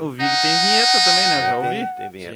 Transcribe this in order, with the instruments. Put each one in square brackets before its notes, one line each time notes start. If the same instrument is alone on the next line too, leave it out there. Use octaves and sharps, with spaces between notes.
[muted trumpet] D#4 [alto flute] F#5